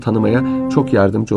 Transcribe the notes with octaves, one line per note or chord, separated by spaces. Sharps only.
F2 C3 C4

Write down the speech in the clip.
tanımaya çok yardımcı